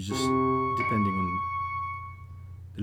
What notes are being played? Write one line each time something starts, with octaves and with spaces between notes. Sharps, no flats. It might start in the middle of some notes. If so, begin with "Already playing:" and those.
C3 C#6
C#7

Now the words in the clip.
just depending on the